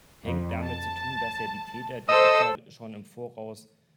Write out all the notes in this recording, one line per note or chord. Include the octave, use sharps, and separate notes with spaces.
F2
A5
A4 C5 D#5 E6